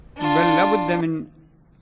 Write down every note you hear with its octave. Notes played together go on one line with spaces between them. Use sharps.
D4 F4